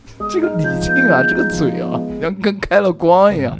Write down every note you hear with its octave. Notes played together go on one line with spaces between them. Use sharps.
G#3 D#6
D#4 F6
F3 G6
B3 G6
G#3
D#4
F3
B3
G#3